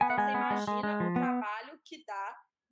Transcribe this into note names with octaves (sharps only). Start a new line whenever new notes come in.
B3 G#5
F#5
G#3 G#5
B3
G#3
G#3
G#3
F3
B3